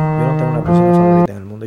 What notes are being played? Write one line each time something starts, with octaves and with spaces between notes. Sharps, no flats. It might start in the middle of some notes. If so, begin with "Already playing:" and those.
Already playing: D#3
F3